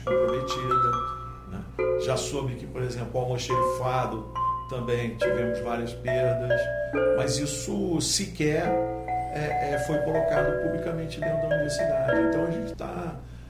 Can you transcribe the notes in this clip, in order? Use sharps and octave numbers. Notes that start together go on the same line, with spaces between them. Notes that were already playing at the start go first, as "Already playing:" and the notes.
F#4 C5 D6
D6
D6
E6
D6
F#4 A4 C5
F#4 C5 C6
B5
C6
F#4 B4 D5
E5
D5
D4 A4 C5
E4 A4 C5 F#5
F#5
F#5
D5
D5
E5
F#4 B4 D5
E5
D5
E5
E4 B4 D5